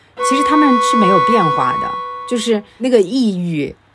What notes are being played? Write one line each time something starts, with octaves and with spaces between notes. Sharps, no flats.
B4 C#6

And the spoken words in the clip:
其实他们是没有变化的，就是那个抑郁。